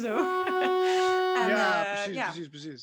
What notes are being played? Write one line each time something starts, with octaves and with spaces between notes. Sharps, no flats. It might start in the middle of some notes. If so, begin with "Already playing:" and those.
F#4
F#4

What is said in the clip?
zo. en, ja, precies, ja, precies, precies.